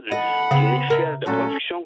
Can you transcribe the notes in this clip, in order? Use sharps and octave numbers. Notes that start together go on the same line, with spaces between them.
A4 D#5 F#5 B5
C#3 B3 C4
B2 A#4 E5
A#2 F#3 A3 C#4 A4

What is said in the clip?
d'une échelle de production